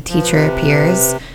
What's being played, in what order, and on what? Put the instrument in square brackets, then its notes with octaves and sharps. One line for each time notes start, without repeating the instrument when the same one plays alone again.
[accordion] F3
[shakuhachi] B4
[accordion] C3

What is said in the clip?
teacher appears.